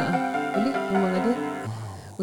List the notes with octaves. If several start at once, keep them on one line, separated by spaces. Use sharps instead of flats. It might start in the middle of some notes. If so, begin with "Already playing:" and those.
Already playing: G3 C4 F5 G5
C4 F#5
D3 F5
C4 E5
G3 F5
F#2 F#5
C4
D3